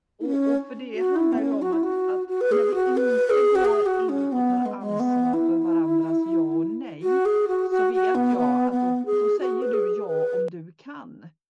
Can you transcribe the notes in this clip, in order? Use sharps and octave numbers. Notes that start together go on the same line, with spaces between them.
E4
C#4
F#4
E4
B3
C#4
F#4
E4
F#4
F#4
B4
G#4
F#4
B4
G#4
F#4
G#4
F#4
C#4
B3
G#3
G#3
B3
E4
F#4
G#4
F#4
F#4
F#4
B3
B3
B3
G#4
F#4
B4
G#4
B4